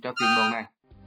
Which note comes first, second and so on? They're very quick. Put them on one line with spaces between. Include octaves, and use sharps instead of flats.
F6 D#6 G5